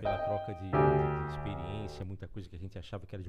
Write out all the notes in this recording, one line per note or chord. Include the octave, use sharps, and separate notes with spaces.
D#5 G5
D2 G4 G#5